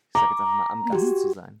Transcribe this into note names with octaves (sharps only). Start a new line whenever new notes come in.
A#5 D6
F#4 G4